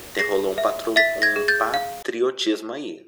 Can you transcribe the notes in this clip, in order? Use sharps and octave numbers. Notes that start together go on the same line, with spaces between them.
G#4 A#6 C7
E5
E5 A6 B6
G#6 A#6
G#4
G6 A6
F5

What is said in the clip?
Tem, rolou um, patro, um patriotismo aí.